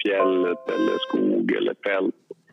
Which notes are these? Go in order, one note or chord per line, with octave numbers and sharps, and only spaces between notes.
C5 E5 C6
C5